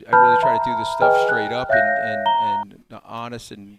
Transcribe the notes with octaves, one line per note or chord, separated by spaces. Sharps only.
B4 A5 B5 F6 G6
E5 A#5 B5
G#4 B4 D#5 G5 G#5 F6
F#6
C#5 E5 F5 F#6 G6 A#6
A#5 G7